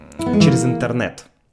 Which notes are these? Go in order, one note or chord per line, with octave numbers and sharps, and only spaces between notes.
E4
B3
G#3
E3
A#3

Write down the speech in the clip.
через интернет.